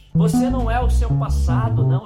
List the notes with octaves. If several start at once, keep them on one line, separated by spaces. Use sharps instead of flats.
E3
B3
G#1
B1
C#3
C#2
B2
A2
C3